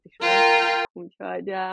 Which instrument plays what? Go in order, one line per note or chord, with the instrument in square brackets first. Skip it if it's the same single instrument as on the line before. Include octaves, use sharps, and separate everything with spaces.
[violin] F4 [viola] A#4 G5